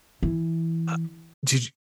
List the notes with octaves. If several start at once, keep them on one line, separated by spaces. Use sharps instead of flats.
E3